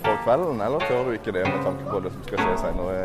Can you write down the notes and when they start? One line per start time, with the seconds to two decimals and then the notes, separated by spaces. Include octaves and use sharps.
0.04 A#3 G4 A4
0.80 F#4 A4 C#5 D#5 F5 G5
1.45 C#3 B3 C4 F#4 B4 C5
2.37 F#3 A3 B3 C#4 E4 G#4